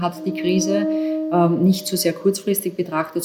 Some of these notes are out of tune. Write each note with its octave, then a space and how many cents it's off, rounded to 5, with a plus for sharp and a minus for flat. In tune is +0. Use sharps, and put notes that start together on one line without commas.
D#4 +15
D#4 -40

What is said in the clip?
hat die Krise, ähm, nicht so sehr kurzfristig betrachtet,